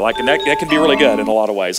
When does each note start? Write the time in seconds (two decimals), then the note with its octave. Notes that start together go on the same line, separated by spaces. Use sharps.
0.12 G4 A5
0.40 G#4 A5
0.68 G3 C#4 D#5 E5 B5 D6
0.94 A3 C#4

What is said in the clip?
Like, and that, that can be really good in a lot of ways.